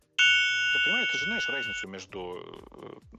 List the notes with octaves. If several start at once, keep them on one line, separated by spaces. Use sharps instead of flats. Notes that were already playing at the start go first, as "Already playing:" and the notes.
F#6 C#7 E7 F7 G7